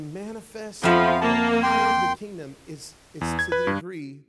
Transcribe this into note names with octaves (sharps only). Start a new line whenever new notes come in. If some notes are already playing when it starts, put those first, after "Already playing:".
F2 F3 B3 E5 F5
A#3 A5
G5 C6
E2
G#6
B4
G2